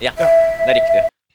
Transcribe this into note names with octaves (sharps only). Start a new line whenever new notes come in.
E5